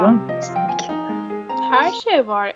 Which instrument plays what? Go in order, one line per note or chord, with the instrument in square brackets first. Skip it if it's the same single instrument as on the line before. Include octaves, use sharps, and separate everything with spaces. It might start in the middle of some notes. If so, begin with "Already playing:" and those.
Already playing: [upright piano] G3
C3
[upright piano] F3 [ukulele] D#5
[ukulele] F5
[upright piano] F4
[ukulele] G5
[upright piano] F3 [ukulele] G#5
[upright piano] D#4
G#3
G#4
[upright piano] C4 [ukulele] A#5
[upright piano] A#4